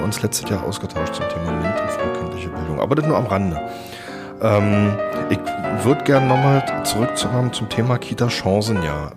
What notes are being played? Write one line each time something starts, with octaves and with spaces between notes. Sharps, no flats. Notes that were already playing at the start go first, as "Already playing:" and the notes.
Already playing: C3 F3 A#3 A#4
F3 A#3 D4
E3 A3 C4 C#5
D5
A#2 F#3 A3 D4
E5
D#5
D5
B2 F#3 A#3 C#5
D3 F#3 A#3 D4
A2 F#3 A3 D#5
F5
A#2 F#3 A#3 C#4 F5
D3 G3 C4
D3 G3 B3 E5
D#5
D5
D#5
D3 F#3 A#3 D4 D#5
F5
C#3 F#3 B3 E5
F5
F3 A3 C4 G5
G#5
F#5
G5
F5
D3 G3 B3 D4 E5
F5
D#5
F3 G#3 B3 D4
E3 G3 C4 D5
D3 F3 A#3 C#4
A#4
A#2 F3 A#3 C#4 B4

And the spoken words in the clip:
uns letztes Jahr ausgetauscht zum Thema MINT und frühkindliche Bildung, aber das nur am Rande. Ähm, ich würde gerne nochmal zurückkommen zum Thema Kita-Chancenjahr